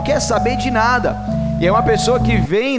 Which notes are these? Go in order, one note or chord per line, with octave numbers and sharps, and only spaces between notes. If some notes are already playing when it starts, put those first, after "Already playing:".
Already playing: D#2 C#3 E3 A3 E5 G#5
B1 A2 G#3 F#5
C#2 C#3 E3 A3 E5
F#5
B1 B2 A3